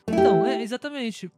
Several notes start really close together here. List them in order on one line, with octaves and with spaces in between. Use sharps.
A3 E4 G4